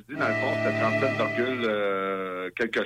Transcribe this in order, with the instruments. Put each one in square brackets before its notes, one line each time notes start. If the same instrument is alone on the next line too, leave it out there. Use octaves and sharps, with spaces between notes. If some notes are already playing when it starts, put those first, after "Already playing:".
[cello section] A2 D3 G4 D#5 E5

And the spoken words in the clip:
dis, dans le fond, c'était 37, quelque